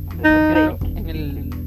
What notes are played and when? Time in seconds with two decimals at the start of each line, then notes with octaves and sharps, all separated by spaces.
0.24 D#4
0.55 D#4